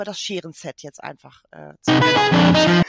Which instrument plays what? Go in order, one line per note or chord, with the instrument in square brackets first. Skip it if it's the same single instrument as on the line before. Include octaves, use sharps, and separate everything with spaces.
[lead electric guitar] C3 D#4
B4
G#4
F2 D4
D#4
F3